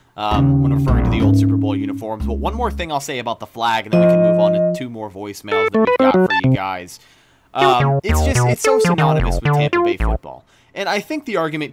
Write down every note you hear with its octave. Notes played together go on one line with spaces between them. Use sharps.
D#2 C#3
D1 A#1
G#2 C#4
C#2
F3 D#5
A4
A3
B4
C4
F#3
A5
C3
F#4
C#3
D#2
B2
A4
F3
D#3
F1
D3
F4
A1